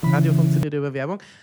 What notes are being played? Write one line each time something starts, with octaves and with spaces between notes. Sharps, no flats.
C#3 E3 B5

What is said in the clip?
Radio funktioniert über Werbung.